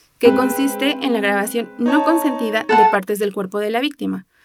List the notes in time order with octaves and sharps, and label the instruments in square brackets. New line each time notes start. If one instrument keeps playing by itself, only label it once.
[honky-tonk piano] G#3 C4 [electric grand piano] B4
[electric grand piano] D#4 C#5 A5
[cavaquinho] A4 F#5 A5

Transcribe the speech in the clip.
que consiste en la grabación no consentida de partes del cuerpo de la víctima,